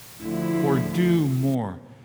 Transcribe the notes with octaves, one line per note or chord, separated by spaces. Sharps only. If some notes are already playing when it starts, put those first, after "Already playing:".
D2 D3 F3 E4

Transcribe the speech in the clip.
Or do more.